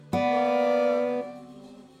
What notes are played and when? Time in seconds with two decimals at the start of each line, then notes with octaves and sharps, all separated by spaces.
0.13 B3 D5